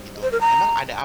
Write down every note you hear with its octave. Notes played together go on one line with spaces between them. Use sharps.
C5
A#4
A#5